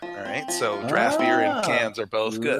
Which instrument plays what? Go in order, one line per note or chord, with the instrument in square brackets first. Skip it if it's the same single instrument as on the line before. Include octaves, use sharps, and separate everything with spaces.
[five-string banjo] F3
C4
F3
F4
F3
C4